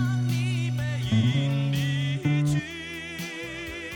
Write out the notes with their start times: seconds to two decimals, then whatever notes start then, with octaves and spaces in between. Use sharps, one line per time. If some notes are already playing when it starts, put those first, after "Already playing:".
Already playing: B2
1.12 A2
1.23 B2
1.34 C#3
2.25 D3